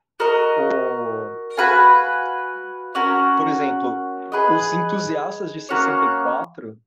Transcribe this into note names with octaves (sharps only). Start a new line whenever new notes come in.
F#4 A#4 D#5
F#4 B4 F5 G#5
C#4 F#4 A#4
G#4 B4 D#5
A#3 C#4 F#4 C#5